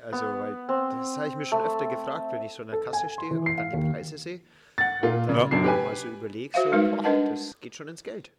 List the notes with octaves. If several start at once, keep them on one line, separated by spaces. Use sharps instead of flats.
B3
C4
A3
A4
G#5
C6
E3
C7
F5
D#2
F#5 A6
A#2 F4
C#3
F#2 B2 D4 C7
G4 B4 G#5
F#4 C5 E5 F5
G3 G#3 D#4 A#4 B4
D4 A#4 B4 D#5 F#5 A5